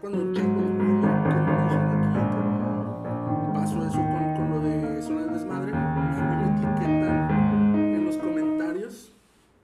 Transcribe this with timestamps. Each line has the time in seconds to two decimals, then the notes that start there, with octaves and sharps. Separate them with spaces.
0.13 F#3
0.36 G#2
0.59 F#3
0.80 G#2
1.03 G#1
1.25 G#1
1.47 G#1
1.70 G#1
1.92 G#2
2.14 A#1
2.37 G#2
2.59 A#1
2.82 A#1
3.04 A#1
3.26 D#3
3.48 G#2
3.72 D#2
3.94 D#3
4.16 D#4
4.38 D#2
4.60 D#4
4.83 A#3
5.06 D#4
5.28 A#3
5.50 C#3
5.73 D#2
5.96 C#3
6.17 D#2
6.39 G#3
6.63 D#2
6.85 D#4
7.07 D#2
7.29 G#2
7.52 G#3
7.74 D#4
7.97 D#4
8.20 D#4
8.42 D#4